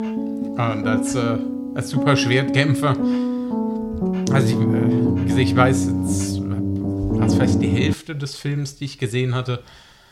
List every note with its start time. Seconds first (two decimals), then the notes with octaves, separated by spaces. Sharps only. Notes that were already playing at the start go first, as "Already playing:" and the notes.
Already playing: A3
0.17 C#4
0.42 C#4
0.68 C#4
0.83 B3
0.94 C#4
1.19 B3
1.96 C#4
2.22 C#4
2.47 C#4
2.99 B3
3.51 A3
4.01 F#3
4.27 A2
4.53 A2
4.62 B2
4.72 A2
4.81 B2
4.90 A2
5.04 F#2
5.30 F#2
5.56 F#2
6.07 G2
6.59 G2
6.84 G2
7.10 A2
7.19 G2
7.28 F#2
7.38 G2
7.61 A2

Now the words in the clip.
Und als, äh, als super Schwertkämpfer. Also, ich, äh, wie gesagt, ich weiß jetzt, war es vielleicht die Hälfte des Films, die ich gesehen hatte.